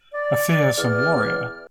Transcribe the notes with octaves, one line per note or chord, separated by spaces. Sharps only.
D5
E2 D5 F6